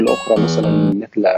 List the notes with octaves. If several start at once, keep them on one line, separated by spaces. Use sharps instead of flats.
C#5
E2
A1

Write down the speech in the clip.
الأخرى مثلا مثل